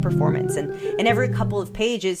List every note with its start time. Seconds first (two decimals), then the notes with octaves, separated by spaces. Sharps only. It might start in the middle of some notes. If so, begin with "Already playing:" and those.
Already playing: C3 D#3 G3
0.09 F4
0.29 F#4
0.49 G4
0.69 G4
0.85 A4
0.89 G#4
1.09 A#2 G3 G#4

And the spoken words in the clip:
performance. And, and every couple of pages,